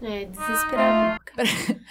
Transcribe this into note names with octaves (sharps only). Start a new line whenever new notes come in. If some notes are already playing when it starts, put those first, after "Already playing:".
D#4
A3 F4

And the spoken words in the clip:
É desesperador, cara.